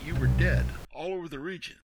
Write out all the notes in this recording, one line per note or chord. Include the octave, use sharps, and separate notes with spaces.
B1 C3